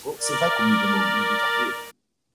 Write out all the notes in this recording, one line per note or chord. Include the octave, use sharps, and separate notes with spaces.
A#4 D5